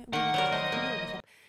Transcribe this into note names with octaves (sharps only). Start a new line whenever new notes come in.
D#3 A#3 F#5
F#3 G3 A#4
C5 D#5
A#3